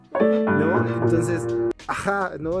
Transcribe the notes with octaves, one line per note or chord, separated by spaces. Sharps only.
C#5
A3 D5
G2
A#2
A#2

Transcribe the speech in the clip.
¿No? Entonces, ajá, ¿no?